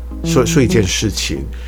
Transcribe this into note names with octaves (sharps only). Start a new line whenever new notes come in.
E3
F#3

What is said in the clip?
说说一件事情，